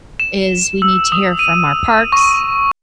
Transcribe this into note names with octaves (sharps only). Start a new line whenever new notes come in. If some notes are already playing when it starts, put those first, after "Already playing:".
E7
E6
D#6
D#7
C#6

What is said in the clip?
is we need to hear from our parks